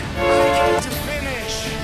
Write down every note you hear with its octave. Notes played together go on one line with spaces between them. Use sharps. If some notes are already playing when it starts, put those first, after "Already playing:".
D4 F4 A4 C#5